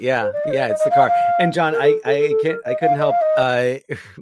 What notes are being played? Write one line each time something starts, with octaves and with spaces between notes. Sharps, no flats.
C5
D5
D#5
C5
D5
D#5
D#5
F5
F5
A#4
A4
A4
A4
A4
A#4
D#5
F5
D#5
F5
D#5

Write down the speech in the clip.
Yeah. Yeah, it's the car. And Jon, I I can't I couldn't help uh